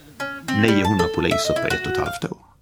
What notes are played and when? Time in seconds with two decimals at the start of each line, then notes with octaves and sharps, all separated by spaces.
0.20 C#4
0.48 C4
0.68 G3
0.85 A5
0.99 A4
1.31 E5
1.45 D#5
1.56 E4
1.70 F#4
2.06 F5